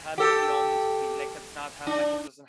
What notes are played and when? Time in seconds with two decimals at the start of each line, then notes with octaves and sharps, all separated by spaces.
0.18 G4 A4
1.87 D4